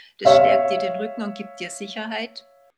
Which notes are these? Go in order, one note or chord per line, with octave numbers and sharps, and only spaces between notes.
C#5 E5 F5